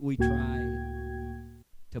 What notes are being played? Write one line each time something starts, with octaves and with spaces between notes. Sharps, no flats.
C#2 A2 A#3 F#4 G5 G#6